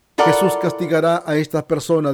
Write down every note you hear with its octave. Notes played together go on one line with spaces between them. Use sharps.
E4 F4 A4 A#4 D5 F#5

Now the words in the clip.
Jesús castigará a estas personas